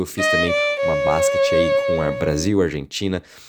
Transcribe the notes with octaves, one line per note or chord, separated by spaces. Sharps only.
D#5
D5
C#5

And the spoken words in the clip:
Eu fiz também uma basket aí com a Brasil, Argentina,